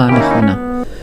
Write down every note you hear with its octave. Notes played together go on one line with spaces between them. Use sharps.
D#2 D#3 A#3 C#4 E4 G4
D#4
D#4
C#4
B3